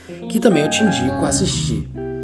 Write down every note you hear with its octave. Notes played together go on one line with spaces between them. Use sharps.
F3
A#3
A#3
F5
A#3 D#5 G5
G2 G#5
C#4 G5
F5 G#5
G2
C#4
G2
D#2
D#2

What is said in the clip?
que também eu te indico a assistir.